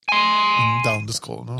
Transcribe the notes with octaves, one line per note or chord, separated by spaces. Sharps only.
G#5 C6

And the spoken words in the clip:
in down the skull, no?